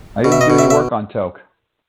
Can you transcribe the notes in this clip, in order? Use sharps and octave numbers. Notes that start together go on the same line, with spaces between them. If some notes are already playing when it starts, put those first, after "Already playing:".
B2
E5
D#5
B2
E5
E5